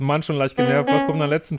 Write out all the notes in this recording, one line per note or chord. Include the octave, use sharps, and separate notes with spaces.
B3
C#4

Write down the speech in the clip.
Mann schon leicht genervt. Was kommt in der letzten